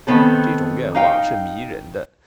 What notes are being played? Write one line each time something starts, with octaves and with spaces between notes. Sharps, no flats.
D#3 B3 C4 A4
D#4 F5 G5